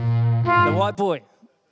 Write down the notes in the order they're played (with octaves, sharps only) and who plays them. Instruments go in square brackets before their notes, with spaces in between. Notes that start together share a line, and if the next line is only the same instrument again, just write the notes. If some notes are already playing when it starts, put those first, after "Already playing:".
Already playing: [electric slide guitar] A#2
[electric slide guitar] A2 [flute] F4
[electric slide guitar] G#2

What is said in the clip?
the white boy,